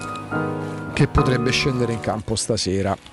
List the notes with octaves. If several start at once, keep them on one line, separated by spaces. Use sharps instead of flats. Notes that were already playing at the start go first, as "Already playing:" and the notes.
Already playing: G#2 D#3 B3 D#6 F6
G#2 D#3 G#3 B3 F6
D2 D3 F#3 A#3 D#6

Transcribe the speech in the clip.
che potrebbe scendere in campo stasera